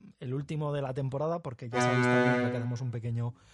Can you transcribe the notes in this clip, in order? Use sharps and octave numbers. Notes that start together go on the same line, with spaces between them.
B2